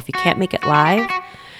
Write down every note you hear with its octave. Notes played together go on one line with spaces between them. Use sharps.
F#4
F#4
F#4
G4
G4
F#4